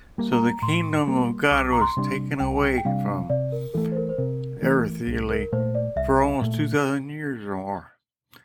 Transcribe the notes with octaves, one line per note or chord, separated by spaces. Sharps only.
G3 A#3
A#5
A2 C6
G3 A#3
C2 D6
A#5
C6
C3 G3 D4
C2 G5
G5
C3 G3 D4 F5
C3 D5
A#4
E3 A3 A4
C5
A#4
C5
C3 A#4
E3 A3
C2
A#4
A#2 A3 C5
D5
C2 E5
A#2 A3